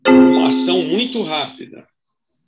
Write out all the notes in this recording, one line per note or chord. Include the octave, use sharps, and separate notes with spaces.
C4 F4 G#4 C5